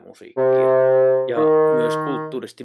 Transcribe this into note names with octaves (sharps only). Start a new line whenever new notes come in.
C3
D#3